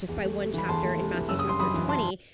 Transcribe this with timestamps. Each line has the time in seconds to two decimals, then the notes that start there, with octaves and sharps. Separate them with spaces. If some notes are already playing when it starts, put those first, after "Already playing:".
0.08 E2
0.23 A3
0.39 C3
0.54 E3 B5
0.69 E2 A5 C6
0.84 A3
0.99 C3
1.14 E3
1.29 F#1 E6
1.39 G3 D#6
1.49 C6
1.59 F#2 B5 D#6
1.74 E3
1.89 A5 C6